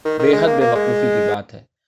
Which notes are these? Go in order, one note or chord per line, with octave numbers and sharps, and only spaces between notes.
D#3
D#3
G#3
A#3
A#3
G#3